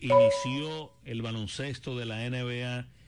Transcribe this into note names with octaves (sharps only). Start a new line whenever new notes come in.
C#5 B5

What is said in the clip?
inició el baloncesto de la NBA